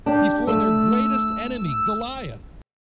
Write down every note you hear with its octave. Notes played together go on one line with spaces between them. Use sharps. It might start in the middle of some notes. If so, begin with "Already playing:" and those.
D4 G4
A3 E6